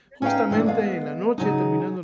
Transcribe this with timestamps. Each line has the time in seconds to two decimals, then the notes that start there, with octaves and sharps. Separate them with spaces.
0.22 C#4 D#4 B4 D5 F5 G5
0.50 C3 E3 G#3 A3 D4
0.66 G#3 B3 F5
1.38 C#3 F#3 D#4